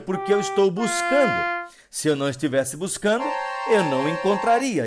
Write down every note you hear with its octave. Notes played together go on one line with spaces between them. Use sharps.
G4
F4
C5 C#5 G5 A5 A#5 C6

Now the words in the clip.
porque eu estou buscando. Se eu não estivesse buscando, eu não encontraria,